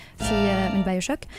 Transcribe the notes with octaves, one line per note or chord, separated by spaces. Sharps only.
A1 G#3 A3 D5 F5 A5 A#5